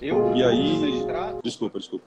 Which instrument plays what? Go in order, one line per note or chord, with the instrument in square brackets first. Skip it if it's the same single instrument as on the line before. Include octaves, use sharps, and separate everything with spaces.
[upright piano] B2 G#3 F4 G#4
A#2 F#3